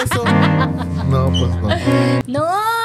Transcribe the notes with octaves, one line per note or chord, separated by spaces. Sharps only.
G2 D#3 A#3 C4 D4
F2
B2 C4 C#4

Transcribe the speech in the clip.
eso. No, pues no. No,